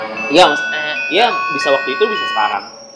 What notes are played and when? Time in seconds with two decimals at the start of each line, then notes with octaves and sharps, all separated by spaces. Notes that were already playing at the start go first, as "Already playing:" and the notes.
0.17 E7
0.47 F#6
0.96 D#7
1.31 C#6
1.61 A#6
2.15 F#7